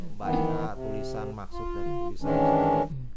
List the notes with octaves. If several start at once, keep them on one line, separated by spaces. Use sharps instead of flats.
D#3 E3 B3
C3
F4
D#3 E3 G#3 C#4 D4